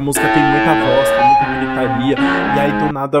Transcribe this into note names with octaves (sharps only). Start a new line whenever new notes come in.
E4 A4
A#2 C#5
G#5
C3
F3 C#4
G#2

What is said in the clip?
música tem muita voz, tem muita gritaria, e aí do nada